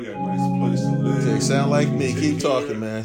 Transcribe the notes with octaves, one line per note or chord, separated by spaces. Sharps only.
C3 F#3 C#4 G#5
C#3 E3 G#3 C#4 C5
G#4
C#3 E3 A3 C4 F#4
G#2 E3 C4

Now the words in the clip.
You got a nice place to live. Okay, sound like me. Keep talking, man.